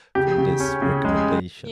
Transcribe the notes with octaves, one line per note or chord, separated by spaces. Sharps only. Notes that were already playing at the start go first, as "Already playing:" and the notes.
C#3 G4
C#3
C#4
C#3
G#3